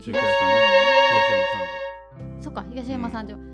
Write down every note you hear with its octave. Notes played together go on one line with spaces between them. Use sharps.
C#5 A#5